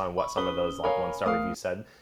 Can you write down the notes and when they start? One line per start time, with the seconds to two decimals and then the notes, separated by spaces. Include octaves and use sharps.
0.18 B5 C#6
0.37 C#4 B4 D#6 G7
0.84 A#4 C#5 F5 G#5 B5
1.26 A3 A#4 F5 D#6